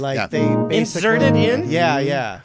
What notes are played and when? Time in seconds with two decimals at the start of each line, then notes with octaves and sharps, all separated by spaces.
0.33 A#2 G#3 D#4
1.13 G#2 D#3 A#3 D#4